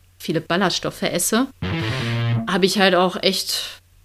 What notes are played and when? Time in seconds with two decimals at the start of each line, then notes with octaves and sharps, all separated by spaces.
1.63 F#2
1.72 E3
1.82 A2
1.91 C3
2.01 A#2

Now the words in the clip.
viele Ballaststoffe esse, habe ich halt auch echt